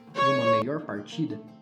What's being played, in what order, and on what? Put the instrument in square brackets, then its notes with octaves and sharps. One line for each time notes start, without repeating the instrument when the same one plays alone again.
[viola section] C#5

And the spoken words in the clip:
e uma melhor partida,